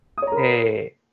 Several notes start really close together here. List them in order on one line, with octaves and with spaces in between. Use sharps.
D#6 C#5 A#5 A#4 B5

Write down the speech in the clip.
eh,